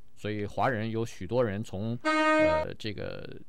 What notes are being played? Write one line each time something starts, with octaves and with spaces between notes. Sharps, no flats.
D#4